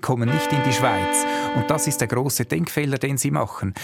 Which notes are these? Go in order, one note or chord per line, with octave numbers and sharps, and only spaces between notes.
B3 D4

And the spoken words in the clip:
kommen nicht in die Schweiz. Und das ist der große Denkfehler, den sie machen.